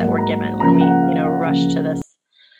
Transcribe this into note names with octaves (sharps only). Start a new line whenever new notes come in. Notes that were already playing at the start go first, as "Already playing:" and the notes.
Already playing: G#2 F#3 A#3 F#5
A#5
C#3 F3 A#3 A#5
F#5
F5
F#5
C#3 F3 A#3